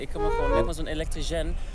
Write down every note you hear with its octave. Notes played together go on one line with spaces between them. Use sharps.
G#4
A#4
B4
A#2 A#4 C#5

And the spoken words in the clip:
Ik kan me gewoon, net als zo'n elektricien,